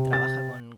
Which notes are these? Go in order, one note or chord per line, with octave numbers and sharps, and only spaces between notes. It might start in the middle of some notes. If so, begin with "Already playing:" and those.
Already playing: C3
A6